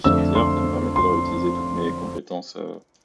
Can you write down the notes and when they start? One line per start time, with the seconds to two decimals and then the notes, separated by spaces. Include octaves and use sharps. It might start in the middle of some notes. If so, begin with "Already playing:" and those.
0.04 F2 D3 A3 D4 E6
0.35 C6
0.96 C6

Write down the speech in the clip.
sortir. Ça me permettait de réutiliser toutes mes compétences euh,